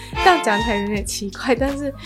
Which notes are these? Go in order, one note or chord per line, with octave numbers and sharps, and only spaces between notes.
F4 A4
A#5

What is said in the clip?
这样讲起来有点奇怪，但是